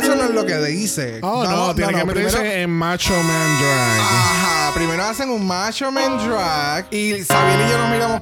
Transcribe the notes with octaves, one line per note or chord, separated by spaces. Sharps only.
C4 D#4 A4 C#5
F#4 E5 B5
C4 D#4
C#3 F4